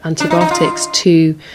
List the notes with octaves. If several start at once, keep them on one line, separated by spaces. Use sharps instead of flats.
D4
D#4
D#4
F4